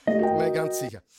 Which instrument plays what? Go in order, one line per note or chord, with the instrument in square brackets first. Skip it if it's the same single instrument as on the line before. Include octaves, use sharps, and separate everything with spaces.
[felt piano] A3 G4 [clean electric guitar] D#5
[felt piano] F#4 A#4 G5